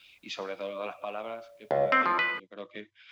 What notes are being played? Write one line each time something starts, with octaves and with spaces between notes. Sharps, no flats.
C#2
C4
F3
B4